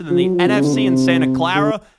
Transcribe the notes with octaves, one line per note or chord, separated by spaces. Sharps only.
F3
F#3
F3
C3
C#3
D3
C3
D3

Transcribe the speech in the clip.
And then the NFC in Santa Clara,